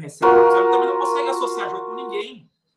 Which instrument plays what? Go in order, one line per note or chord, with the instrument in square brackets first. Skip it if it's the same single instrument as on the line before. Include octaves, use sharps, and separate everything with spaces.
[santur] F4 F#4 A#4